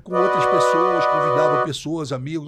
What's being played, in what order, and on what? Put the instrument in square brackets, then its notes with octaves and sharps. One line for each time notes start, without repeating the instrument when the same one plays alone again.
[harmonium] F#4 B4 D5 D#5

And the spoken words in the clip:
com outras pessoas, convidava pessoas, amigos.